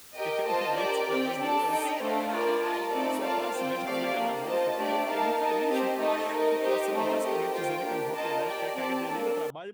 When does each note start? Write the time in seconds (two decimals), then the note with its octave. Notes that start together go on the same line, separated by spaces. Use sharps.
0.15 G4 A#4 D#5 G5
0.46 F4 C5 D#5 A5
0.77 G4 A#4 D5 G5
1.07 C4 G4 D5 G5
1.38 D4 A4 D5 A5
1.69 D#4 A4 D#5 G5
2.00 A3 D4 A4 C5 F5
2.31 F4 A#4 D5
2.61 F4 A#4 D#5 A5
2.91 A3 C4 D#4 A4 D5
3.22 F4 A#4 D5 F5 A5
3.53 C4 F4 C5 G5
3.83 A3 C4 G4 D5 F5
4.15 A#3 D4 G4
4.45 F4 C5 D#5 A5
4.76 A3 D4 G4 D5
5.07 A#3 D#4 A#4 F5 A5
5.38 D#4 A#4 D#5 A5
5.68 C4 G4 C5 D#5
5.98 A3 D#4 A4 D#5
6.30 D#4 A#4 D#5
6.60 D#4 G4 C5 D#5
6.91 A3 C4 D#4 A4 C5
7.22 G4 A#4 D#5
7.52 F4 C5 G5
7.83 A#3 D4 G4
8.14 F4 A#4 D#5 A5
8.45 G4 D5 G5
8.75 C4 G4 D5 A5
9.06 A#3 D4 A4